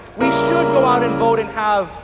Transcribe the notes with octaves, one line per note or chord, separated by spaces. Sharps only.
C#3 G3 A#3 E4 A#4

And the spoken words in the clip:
We should go out and vote and have